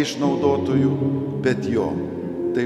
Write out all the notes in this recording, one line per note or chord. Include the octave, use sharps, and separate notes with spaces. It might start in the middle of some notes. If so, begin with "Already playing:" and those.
F3
F#2
F#2
C#3
D#4
C#3
C#3
G#3
G#3
F#2
C#4
F3
C4
F3
F4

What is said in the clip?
išnaudotojų, bet jo. Tai